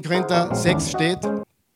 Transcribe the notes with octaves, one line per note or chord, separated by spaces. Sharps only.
E4 G#4 A#4 C5 F#5
E3 B3 F#4 A#4 D5
A#1 F#3 G#3 C4 F5
G#1 D#2 E3 B3 C#4 D4
F#4 D#5 F#5
G#3 C#4 C5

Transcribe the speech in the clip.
Korinther 6 steht,